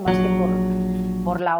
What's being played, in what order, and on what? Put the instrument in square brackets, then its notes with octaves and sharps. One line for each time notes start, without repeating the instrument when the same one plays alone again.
[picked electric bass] A#1 F#3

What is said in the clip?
más que por, por la